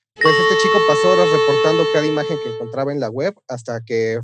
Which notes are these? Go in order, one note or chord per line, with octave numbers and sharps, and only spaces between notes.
A4 C#6 A#6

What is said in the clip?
Pues este chico pasó horas reportando cada imagen que encontraba en la web hasta que